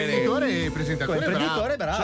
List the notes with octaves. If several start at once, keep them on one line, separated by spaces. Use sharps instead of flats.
C4 A#4 B4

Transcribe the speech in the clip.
imprenditore e presentatore Come imprenditore, bravo.